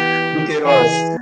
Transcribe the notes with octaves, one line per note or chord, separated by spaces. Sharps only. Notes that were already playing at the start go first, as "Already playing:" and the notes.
Already playing: E3 G4
E3 G#4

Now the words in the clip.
do Queiroz?